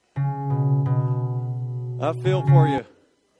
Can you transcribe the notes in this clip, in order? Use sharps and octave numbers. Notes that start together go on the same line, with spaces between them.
C#3
B2
B2
C#3
C#3